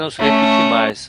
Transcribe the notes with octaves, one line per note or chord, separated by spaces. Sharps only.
A3 C#4